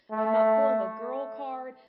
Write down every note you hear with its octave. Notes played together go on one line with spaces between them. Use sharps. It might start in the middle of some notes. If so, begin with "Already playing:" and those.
A3